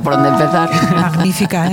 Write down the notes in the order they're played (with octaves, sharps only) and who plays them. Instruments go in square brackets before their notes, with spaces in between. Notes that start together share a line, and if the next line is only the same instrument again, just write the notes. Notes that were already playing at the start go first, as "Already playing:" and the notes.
[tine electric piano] E4 E5 F#5 [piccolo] D#6